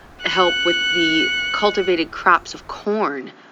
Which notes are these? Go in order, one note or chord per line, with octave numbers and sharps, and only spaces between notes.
F#6 C#7